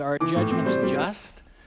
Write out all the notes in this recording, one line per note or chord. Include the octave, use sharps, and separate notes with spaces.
E3 D6
A2
C4
G3 C5
G3